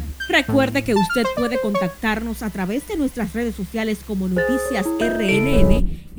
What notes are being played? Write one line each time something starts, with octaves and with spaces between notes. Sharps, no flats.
G6
A2
A5
F6
C5
D5
C5
C#5
G#4 C5 A6
C#5
E4
D#4 F4 E5 G6
C#3 E4 A4 D7
D#4 G#4 C#5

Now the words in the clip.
Recuerde que usted puede contactarnos a través de nuestras redes sociales como Noticias RNN y